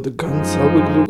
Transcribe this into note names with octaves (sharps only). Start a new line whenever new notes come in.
F#2 F3 G#3 D#4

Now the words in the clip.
du kannst selber geschaut